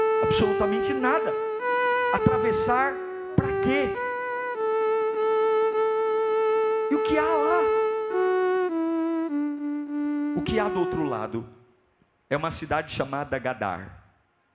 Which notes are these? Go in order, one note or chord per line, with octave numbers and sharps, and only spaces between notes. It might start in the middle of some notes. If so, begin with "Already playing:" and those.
Already playing: A4
G4
A4
B4
A4
F#4
G4
B4
A4
A4
A4
A4
F#4
E4
D4
D4
D4
F#4